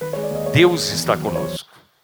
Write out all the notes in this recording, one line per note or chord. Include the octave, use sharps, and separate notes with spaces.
D#3 B4
C#5
G#3
D5
D#2 D#5
G#3 C#5
D#2
D#3
E2
F#3
E2 C5
F#3 C#5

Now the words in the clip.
Deus está conosco.